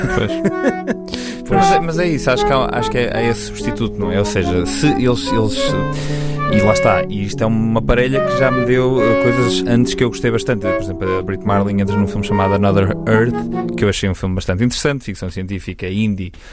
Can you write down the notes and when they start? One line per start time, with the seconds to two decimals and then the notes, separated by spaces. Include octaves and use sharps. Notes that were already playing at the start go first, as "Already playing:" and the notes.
Already playing: F#3
0.09 F#4
0.29 E4
0.49 F#4
0.70 F#3
1.12 B3
1.53 E3 G4
1.94 G#3
2.36 G#3 G#4
2.77 G#2 A4
3.14 G4
3.18 G#3 G#4
3.60 G#3 D4
4.01 G#3 D#4
4.23 D#4
4.43 C#4 F4
4.63 F#4
4.84 F2 G4
5.26 C4 B4
5.57 C#5
5.67 D3 C5
6.08 D3
6.38 D5
6.50 F#3 C#5
6.92 F#3
7.32 C#3
7.74 C#2
8.15 F#3 D#5
8.26 D5
8.37 C#5
8.48 D5
8.57 F#4
8.98 C#4 C#5
9.40 F#3
9.80 G4
10.23 G4
10.64 E4 C#5
11.04 F#3 C5
11.47 G2 A4
11.88 G#3 A#4
12.29 G#3 A#4
12.70 E3
13.12 A#2 A4
13.32 G#4
13.53 F3 F#4